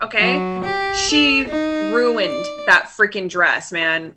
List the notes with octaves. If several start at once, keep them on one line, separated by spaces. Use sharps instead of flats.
F#3
G4
A4
D#4
D5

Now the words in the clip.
Okay, she ruined that freaking dress, man.